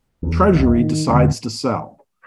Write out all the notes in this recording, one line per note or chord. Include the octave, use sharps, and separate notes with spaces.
E2
E1 B1 B2
D#3
E2 D3 G#3 C4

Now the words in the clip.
treasury decides to sell.